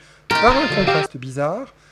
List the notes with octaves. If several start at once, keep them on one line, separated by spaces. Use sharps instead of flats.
A#2 D#4 G4 A#4
C2 F4
D3 F#3 A4
C4 G4 A#4 F5 E6